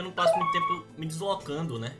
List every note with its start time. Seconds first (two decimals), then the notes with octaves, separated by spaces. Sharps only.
0.18 F#6
0.26 E5
0.33 G#5
0.41 C#6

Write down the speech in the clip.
eu não passo muito tempo me deslocando, né?